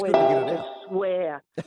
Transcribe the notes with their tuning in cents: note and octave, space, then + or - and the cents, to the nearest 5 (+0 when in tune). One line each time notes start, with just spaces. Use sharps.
G4 +30 E5 +0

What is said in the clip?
where to you get just swear